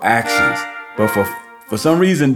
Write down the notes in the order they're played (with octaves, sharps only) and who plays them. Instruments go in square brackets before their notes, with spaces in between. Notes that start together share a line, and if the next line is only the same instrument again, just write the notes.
[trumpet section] D4 G4 A#4 F5
A#3 F4 A#4
C4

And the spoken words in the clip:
actions. But for for some reason